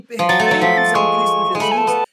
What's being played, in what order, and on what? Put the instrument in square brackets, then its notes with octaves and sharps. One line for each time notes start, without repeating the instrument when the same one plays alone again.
[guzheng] F3
[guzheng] F#3 [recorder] A6
[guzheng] A3
[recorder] A6
[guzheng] F#3
[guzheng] F3 [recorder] B6
[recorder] A6
[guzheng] G#3 [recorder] C#6
[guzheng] G#3
[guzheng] A3 [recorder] B5
[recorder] G#5
A5
[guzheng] B3